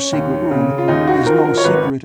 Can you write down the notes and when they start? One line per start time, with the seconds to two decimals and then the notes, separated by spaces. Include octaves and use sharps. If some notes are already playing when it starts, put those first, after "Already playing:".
Already playing: C#4
0.13 D#2
0.51 C#3
0.78 F4
0.88 D#2 D#4
1.07 F#4
1.26 F3 A#4
1.45 A#4
1.57 C#5
1.64 G#1 B4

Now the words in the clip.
secret room, is no secret